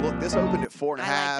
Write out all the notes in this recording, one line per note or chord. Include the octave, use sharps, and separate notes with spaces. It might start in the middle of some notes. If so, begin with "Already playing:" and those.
Already playing: C2 A#2 F3
D#2 C#3 F#3 D#5
A5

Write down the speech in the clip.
Look, this opened at four and a I like half.